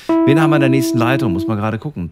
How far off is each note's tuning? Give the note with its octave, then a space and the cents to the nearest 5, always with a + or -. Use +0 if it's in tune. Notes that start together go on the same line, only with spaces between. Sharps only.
E4 -5